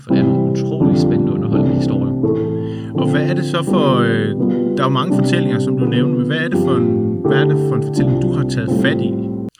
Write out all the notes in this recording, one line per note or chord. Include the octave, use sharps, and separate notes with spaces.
C3 E3 G3 C4 E4
F2 D3 G3 D4 F4
C2 C3 E3 A3 D4
A2 E3 A3
D3 F3 C4
D3 G3 B3 D4 F4
B2 G3 B3 F4
C3 G3 D4
D3 F3 B3
G2 F3 C4 G4
D3 A3 E4 G4
C2 C3 G3 D4 F4
A2 G3 C4 F4